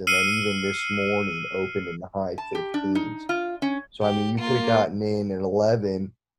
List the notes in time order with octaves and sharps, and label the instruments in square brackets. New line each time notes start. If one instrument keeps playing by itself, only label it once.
[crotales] E6 F6 C7 C#7 D#7
[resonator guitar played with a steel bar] A5
G4
D4
D#4
F4
C#4
[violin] G4
[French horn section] A#3 [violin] F4